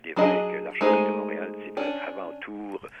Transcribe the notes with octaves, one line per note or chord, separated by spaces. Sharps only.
F#3 D4 G#4 D#5
G#3 A3 D#4 G#4 C5
C#4 D4